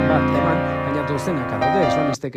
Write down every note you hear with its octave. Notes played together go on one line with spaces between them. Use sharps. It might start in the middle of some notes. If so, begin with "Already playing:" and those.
Already playing: F2 D3 G#3 C4 C5 D#5
D5 F5
D#5 G5
D5 F5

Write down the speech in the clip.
bat eman, baina dozenaka daude islamistek